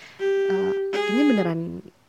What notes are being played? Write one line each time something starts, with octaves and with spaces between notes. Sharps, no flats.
G4
G#4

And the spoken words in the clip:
Uh, ini beneran